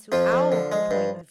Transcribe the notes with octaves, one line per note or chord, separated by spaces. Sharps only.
F2 F3 F4
F2
D3
G#3
G2